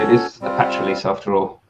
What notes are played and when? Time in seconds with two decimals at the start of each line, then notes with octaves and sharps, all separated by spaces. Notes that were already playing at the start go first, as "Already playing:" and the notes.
Already playing: C#4 F#4 A4 C#5
0.41 G3 C4 F4